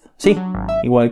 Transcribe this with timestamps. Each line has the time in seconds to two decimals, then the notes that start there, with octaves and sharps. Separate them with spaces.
0.24 D4
0.36 F#3
0.54 G#1
0.69 E5